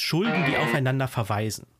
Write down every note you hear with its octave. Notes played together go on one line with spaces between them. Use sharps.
D#3
C#3
C3
B2
A#2